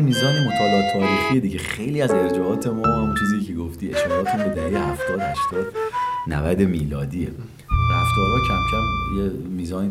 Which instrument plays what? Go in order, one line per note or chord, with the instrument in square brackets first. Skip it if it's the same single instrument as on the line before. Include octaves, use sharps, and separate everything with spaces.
[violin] C5 G6
F5 B6
E4 G#4
[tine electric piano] C#4 C#5 [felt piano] A4
[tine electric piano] D2 [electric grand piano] E6
[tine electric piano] A6
[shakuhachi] D5
C#5
F#5
D#5
C#5
F4
C5
F5
C#6
A#4
A4
B5
[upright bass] A#1 E2 [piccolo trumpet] D6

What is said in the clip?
میزانی مطالعات تاریخی دیگه. خیلی از ارجاعات ما همون چیزی که گفتی اشاراتمون به دهه 70 80 90 میلادیه رفتارها کم کم یه میزانی